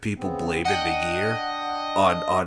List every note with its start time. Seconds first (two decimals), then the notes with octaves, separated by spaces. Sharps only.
0.17 C#3 B3 C4
0.65 D4 D#5 F#5 G5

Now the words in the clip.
people blaming the year on on